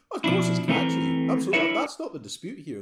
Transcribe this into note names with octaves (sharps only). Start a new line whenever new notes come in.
B2 F3 D4 E4
E3 A3 C4 A#4 B4
D4 E4 A#4 B4 C#5 E5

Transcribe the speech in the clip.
Of course, it's catchy. Absolutely, that's not the dispute here.